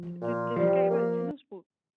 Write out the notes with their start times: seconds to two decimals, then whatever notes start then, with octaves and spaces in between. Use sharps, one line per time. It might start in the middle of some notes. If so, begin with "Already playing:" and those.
Already playing: F3
0.22 A#2
0.56 F3 G3
0.90 A#3